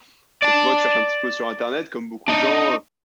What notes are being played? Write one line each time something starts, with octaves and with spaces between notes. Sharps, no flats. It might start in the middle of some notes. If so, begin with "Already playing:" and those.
D5 A5
D4 D#4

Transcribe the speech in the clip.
Et tu vois, tu cherches un petit peu sur Internet, comme beaucoup de gens. euh,